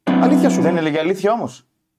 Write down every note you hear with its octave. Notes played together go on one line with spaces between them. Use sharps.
F#3 B3 C4 D4 E4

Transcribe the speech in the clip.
Αλήθεια σου Δεν λέω. έλεγε αλήθεια όμως.